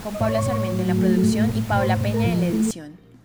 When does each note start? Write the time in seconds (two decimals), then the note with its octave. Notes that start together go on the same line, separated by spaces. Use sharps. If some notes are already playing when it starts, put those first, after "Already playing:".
0.14 D#5
0.20 A2 C#5
0.46 A2
0.72 F#3
0.98 A3
1.23 A2
1.49 A2
1.75 A2 C5
2.00 A2
2.14 A#4
2.26 F3
2.53 A3